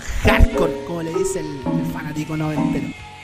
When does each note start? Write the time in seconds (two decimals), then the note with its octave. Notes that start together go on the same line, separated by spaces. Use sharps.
0.25 A#3 B3 C#4 A4 C5 E5
0.53 D4 G#4 C5 C#5 A#5
1.14 F#4 G4
1.66 E3 F3 B3 C4 D4 E4
2.56 D#3 F3 A#3 C4 C#4 D#4